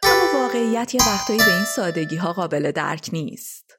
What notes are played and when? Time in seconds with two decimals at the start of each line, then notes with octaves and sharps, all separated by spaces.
0.03 G4 A4 B4
0.99 G5 G#5 B5 C6 D#6
1.39 D5 E5 A5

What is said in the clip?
اما واقعیت یه وقتایی به این سادگی ها قابل درک نیست.